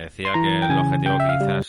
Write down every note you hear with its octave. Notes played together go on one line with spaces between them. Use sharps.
C6
E3 A#5
G5
C#3 G#5
C#3 G5
E5
F5
G3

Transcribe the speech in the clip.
decía que el objetivo quizás